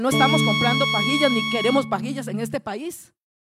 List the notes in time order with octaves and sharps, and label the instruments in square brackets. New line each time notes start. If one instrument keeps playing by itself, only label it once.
[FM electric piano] D3 A3 [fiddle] C#6